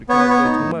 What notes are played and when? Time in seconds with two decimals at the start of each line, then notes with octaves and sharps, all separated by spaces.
0.09 B3 C#5
0.19 B4
0.27 B3 C#5
0.45 D#4